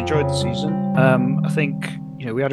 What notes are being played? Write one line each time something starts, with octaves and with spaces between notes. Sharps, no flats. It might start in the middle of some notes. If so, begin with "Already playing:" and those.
Already playing: F2 F3
C#3
G3
C4
D#3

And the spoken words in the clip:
enjoyed the season. Um, I think you know we had